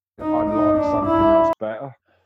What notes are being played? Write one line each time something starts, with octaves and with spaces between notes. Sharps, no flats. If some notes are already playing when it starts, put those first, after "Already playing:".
D#4
D#4
D4
E4